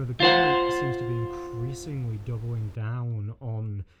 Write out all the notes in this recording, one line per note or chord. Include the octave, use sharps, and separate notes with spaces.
F4 C5 F#5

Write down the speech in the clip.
know the government seems to be increasingly doubling down on